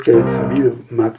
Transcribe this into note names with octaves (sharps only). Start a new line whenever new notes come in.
C2 C3 G3 C5
A#4
D#5